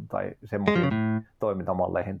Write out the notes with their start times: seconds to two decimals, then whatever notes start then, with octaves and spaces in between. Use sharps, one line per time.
0.68 G#3
0.75 F3
0.83 C#3
0.91 A2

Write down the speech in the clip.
tai semmoisiin toimintamalleihin